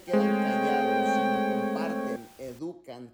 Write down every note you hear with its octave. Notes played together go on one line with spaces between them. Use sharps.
G#3 A3 C4 C#5 G5